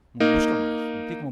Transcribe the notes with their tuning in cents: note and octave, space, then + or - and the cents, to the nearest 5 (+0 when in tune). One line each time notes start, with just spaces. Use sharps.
A#3 +0 D#4 +0